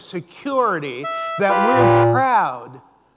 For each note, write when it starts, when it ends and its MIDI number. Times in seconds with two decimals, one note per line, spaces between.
1.04 1.38 76
1.49 2.03 65
1.49 2.03 67
1.49 2.03 71
1.75 2.14 46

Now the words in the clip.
security, that we're proud